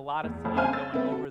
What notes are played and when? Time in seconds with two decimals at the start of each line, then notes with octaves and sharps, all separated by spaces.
0.24 E2
0.44 F#1 F2
0.56 C4 C#4 C5 F5 G#5 F6
0.73 E6 A6
0.92 B3 C4 E4
1.11 F#4 A4